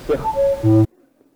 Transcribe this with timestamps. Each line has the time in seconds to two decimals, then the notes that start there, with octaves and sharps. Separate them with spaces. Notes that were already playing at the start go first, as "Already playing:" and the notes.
0.24 A5
0.36 C#5
0.63 A2 E4